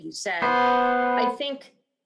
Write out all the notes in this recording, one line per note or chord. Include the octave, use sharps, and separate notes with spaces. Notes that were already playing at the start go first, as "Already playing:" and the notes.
B3 C5